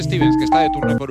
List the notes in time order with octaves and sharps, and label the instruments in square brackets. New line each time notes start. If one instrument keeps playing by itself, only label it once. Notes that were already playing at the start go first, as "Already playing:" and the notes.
Already playing: [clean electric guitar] C3 D#3
[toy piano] D#4
G5
[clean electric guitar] A#2 [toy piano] C5